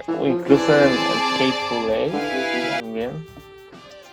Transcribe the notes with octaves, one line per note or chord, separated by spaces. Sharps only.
E3
F3
E3 C4 G#4 D5 A5
D3 E4 B4 F5 G#5
C3
B2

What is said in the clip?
o incluso en, en Hateful Eight también.